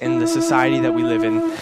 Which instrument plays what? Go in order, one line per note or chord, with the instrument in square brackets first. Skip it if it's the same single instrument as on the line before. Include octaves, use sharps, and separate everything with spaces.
[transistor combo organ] E4